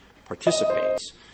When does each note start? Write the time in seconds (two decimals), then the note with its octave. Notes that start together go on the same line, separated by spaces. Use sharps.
0.47 D#5
0.70 C5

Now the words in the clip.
participates.